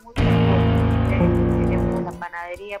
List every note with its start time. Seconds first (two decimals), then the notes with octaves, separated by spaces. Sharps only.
0.18 A1 E2 C#3 A#3
1.20 F3